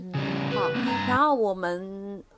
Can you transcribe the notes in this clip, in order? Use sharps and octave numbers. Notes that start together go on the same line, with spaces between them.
C#3 G3
B4
A#3 C4
G2 A#5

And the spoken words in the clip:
嗯、好，然后我们。